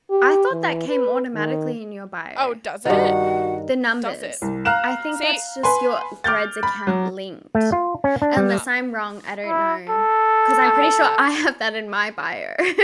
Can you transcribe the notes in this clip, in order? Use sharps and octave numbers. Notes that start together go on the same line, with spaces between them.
G4
E3
B4
D#3
G2 D#3 F#4 F#5
C2
F5 A#5 F6 F#6 E7
B4 G#5 C6
D6 F6 G6 A6
B5
F#3
A3
F4
C#4
D4
G3
E4
A4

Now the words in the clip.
I thought that came automatically in your bio. Oh, does it? the numbers. I think See- that's just your threads account linked. Unless No. I'm wrong, I don't know. Because I'm I pretty sure that. I have that in my bio.